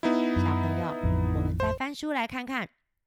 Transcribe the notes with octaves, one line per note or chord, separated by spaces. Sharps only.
B3 D#4 E4
F#2
A1 F2
C5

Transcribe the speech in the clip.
小朋友，我们再翻书来看看。